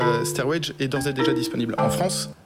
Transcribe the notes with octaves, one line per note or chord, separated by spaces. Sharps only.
D3 F4 B4 B5
C#4
D#4 E4 A#4
D3 G#3 C5 G5 D6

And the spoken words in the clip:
Stairwage est d'ores et déjà disponible en France,